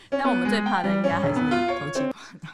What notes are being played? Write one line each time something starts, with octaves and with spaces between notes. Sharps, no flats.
C#4
B3
G#3
G5
G3
C#4
E1
B3
F4
C#5
C4